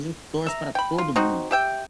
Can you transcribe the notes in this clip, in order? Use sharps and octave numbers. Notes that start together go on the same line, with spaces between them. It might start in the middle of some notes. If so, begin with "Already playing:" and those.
E5 A#5
G5 B5
F4
C4 D#4 F#4
G4 E5 G5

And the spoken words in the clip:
gente torce para todo mundo.